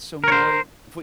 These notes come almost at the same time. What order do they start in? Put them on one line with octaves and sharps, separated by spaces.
A#4 C#5 C5